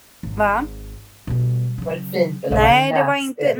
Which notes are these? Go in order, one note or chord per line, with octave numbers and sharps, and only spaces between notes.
G#1
B2 G3
C#3 F#3
B1 G2